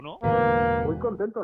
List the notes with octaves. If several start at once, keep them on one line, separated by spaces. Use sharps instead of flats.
E1 E2 A2 D3 A#3 B4